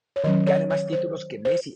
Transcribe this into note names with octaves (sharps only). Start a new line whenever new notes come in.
C#5
D#3 F#3 C#4 D#5
C#5
C#5
C5
C5